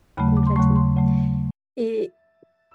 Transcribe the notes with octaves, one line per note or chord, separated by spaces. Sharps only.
D#2 C#3 F#3 A3 B5
D6
C6
D#2 C#3 F#3 A3 C#6
C6
C#3 F#3 A3